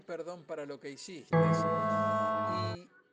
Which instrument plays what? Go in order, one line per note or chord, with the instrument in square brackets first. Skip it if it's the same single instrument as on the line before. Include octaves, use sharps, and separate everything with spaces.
[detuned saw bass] G#2 [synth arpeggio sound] E3 [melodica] A3